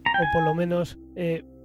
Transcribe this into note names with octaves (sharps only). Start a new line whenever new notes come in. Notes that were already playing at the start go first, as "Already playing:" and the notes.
A#5
G5
G#5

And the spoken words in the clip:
o por lo menos eh,